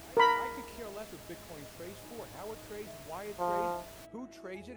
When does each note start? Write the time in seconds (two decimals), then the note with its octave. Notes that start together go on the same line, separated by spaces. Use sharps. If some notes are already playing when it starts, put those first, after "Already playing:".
0.17 A#4 B5
3.39 F3